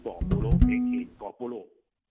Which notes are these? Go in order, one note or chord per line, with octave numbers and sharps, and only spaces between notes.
F#3
D3
C3
F3
B3